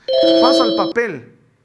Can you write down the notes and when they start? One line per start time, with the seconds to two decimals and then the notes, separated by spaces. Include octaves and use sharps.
0.08 C5
0.13 E5
0.18 C#5
0.23 E4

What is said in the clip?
pasa al papel